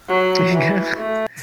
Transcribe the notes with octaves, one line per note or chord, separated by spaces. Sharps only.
F#3
E3
A3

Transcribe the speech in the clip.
Igen.